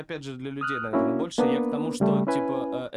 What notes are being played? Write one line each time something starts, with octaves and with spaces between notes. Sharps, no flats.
D#6 F6 F#6
A#3 C#4 D4 E4 F#4
A#3 B3 D4 A#4 B4
C#3 G3 A3
C#4 E4 B4 G#5